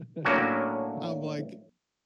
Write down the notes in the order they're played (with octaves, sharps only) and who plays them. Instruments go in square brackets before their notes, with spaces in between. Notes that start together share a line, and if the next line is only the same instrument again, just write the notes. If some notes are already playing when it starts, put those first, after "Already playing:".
[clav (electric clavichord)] A2 F#3 A#3 C#4 D4 F#4